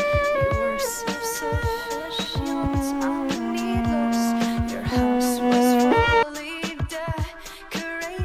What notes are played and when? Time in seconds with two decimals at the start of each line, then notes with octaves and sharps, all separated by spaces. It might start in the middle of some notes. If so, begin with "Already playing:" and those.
Already playing: D5
0.35 C#5
0.86 A#4
2.37 C#4
3.39 A#3
4.91 B3
5.41 B3
5.92 A#4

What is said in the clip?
You were self-sufficient and needless. Your house was